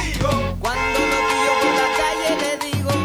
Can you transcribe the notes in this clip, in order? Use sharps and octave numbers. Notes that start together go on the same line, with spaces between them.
A4 C5 F5 G#5 A#5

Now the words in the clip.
digo. Cuando lo pillo por la calle le digo,